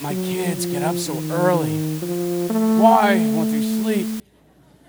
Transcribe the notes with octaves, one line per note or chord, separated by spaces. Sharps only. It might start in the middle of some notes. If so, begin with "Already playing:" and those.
F#3
F3
D#3
D#3
F3
A3
A3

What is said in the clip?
my kids get up so early. Why won't they sleep?